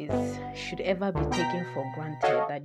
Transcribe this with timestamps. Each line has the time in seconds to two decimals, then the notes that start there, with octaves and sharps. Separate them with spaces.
0.09 G1 B3
1.15 C#2 D3
1.31 B2 G5 A#5 B6
2.22 F#4 A4 C#5 D#5 F5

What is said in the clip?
is should ever be taken for granted that